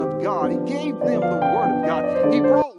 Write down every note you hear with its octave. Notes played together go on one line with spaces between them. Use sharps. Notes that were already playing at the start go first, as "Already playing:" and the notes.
Already playing: D#3 G#3 C4 G4
F3 B3 D4
D3 F3 B3 D4 D5
F5
G5
F3 B3 D4 G5
D#5
D5
C5
D3 G#3 D4 D5
C5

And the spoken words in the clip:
of God. He gave them the Word of God. He brought